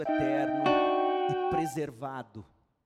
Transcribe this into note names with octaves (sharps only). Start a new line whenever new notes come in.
D#4 D#5 E5 G5
D4 F#4